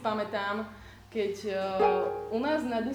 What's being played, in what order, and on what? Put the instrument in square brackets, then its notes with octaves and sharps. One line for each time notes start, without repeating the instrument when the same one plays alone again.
[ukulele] G#4 A#4 G5 G#5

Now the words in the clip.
pamätám, keď uh, u nás na dni